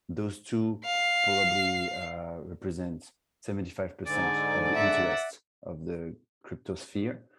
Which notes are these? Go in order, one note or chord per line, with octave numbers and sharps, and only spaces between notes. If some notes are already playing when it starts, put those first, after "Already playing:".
F5 C7
G#2 D3 D5 G#5
E5 F#5